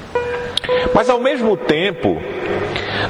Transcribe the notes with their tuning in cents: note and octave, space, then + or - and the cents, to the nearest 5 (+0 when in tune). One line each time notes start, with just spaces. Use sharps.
B4 -30
B4 +20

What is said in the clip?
Mas ao mesmo tempo,